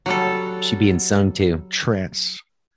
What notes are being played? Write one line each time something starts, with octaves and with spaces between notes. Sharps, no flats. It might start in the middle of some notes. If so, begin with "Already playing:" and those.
F#3 G3 A4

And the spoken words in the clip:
she being sung to trance